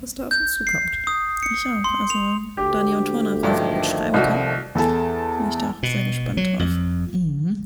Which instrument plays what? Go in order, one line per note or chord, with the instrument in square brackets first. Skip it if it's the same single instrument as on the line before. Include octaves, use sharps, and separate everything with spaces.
[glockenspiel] G6
C7
D#6
C#7
C6
F7
[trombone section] D2 [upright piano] G4
[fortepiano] A#1 G2 [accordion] D#3 F3 A3
[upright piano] C2 [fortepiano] D#4 F#4
[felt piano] E2 A4 G#5 A5
[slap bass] B2
F#3
F2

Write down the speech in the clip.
was da auf uns zukommt. Ich auch. Also, da die Autoren auch einfach gut schreiben können, bin ich da auch sehr gespannt drauf, Mhm.